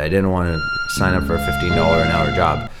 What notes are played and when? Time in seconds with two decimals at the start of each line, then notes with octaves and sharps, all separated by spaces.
0.48 F6
0.97 C#2
1.32 F5
1.70 A#2 G#3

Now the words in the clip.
I didn't want to sign up for a fifteen dollar an hour job,